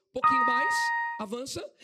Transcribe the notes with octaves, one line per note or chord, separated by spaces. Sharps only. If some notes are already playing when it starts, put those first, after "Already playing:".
A#5 D#6